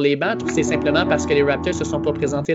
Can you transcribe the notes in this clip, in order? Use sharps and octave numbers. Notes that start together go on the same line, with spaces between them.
B2 F#4
E2
E4
B2
D4
E2
B2 D4
E4
E2 D4
B2
E2
E3
A2
E3
A2
D3